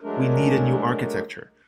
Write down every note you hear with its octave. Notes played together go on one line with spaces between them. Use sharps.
F#3 G#3 A3 D4 A#4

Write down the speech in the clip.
we need a new architecture,